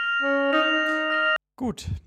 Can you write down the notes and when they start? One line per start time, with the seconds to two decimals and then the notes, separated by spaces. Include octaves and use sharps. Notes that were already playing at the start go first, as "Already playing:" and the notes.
Already playing: F6 A#6 F7
0.22 C#4
0.52 D#4 F6 A#6 F7
0.68 D#4
1.10 F6 A#6 F7